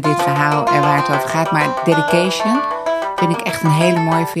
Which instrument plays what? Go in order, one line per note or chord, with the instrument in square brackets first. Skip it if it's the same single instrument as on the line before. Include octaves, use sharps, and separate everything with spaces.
[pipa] F4
F3
F3
A#3
F4
F3
C4
C3
C3
G3
C4
C3
D4
E3
E3
A3
D4
E3
E4
G3
G3
A#3
E4
G3
E4
A4
G3